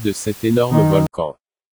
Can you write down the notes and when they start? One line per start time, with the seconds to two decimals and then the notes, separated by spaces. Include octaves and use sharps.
0.71 D#3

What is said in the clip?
de cet énorme volcan.